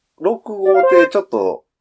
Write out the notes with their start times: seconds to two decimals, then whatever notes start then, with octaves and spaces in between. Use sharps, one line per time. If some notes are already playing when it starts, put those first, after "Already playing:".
0.65 D5
0.74 F5
0.83 C5